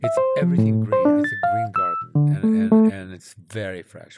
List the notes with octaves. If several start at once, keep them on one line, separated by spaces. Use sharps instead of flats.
E5
C5
F3
A2
C5
D4
A6
F5
E6
D3
A3
A3